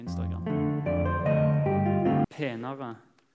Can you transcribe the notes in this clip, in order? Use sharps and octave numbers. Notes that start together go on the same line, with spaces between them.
F2
D3 A3
F2 D5
C5
D3 A3 D#5
G2 G4
F4
D3 A3 C4 F4